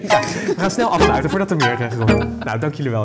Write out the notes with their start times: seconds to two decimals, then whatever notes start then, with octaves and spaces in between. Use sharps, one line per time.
0.10 D#5 G#5 B5 C6 A#6 D#7
1.00 D2 F3 G4 G#4 G#5 C6
1.60 F#5 G5 B5 E6 F#6 G6
2.07 D#2 A#2 G#3 A#3 D7